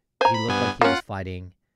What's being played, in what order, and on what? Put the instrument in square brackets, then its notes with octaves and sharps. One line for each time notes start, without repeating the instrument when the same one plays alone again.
[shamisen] C5 A#5 [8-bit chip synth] G#5
[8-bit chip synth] B5
G2 B3 G#5
[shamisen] A#3 C#4 [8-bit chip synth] F4 F#5